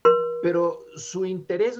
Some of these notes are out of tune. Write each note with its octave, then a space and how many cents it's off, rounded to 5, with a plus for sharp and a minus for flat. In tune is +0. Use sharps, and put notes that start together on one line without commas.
A#4 +40 C6 +0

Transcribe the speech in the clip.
pero su interés